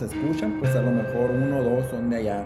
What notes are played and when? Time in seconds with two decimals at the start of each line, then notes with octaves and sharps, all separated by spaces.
0.12 D#4
0.64 C3 C5